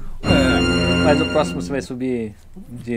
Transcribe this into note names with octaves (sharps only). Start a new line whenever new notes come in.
B1 F2 F6